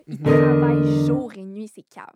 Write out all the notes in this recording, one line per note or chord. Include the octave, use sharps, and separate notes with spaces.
E2 D3 A#4 D#5